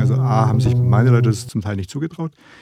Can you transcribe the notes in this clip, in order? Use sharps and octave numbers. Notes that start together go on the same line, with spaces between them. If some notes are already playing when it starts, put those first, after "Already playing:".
Already playing: C3
C3
B2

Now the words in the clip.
Also A, haben sich meine Leute das zum Teil nicht zugetraut.